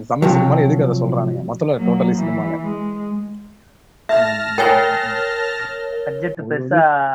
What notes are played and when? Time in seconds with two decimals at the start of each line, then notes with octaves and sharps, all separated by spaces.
0.22 C3 F3 F#3
1.77 F#3 A#3
2.15 E3
2.62 G#3
4.09 E5 A5 F6 A#6
4.58 A#4 C#5 G5 G#5 G7